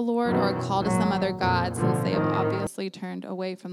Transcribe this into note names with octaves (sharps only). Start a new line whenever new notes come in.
F#2 B2 D#3 E3 F#3
G#1 A#2 F#3
F2 A#2
A1 B2 D3 F3
F2 A2 D#3